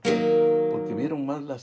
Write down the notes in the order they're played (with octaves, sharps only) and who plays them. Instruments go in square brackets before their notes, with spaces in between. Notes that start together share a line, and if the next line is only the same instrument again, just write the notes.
[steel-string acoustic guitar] D#3 F#3 A#3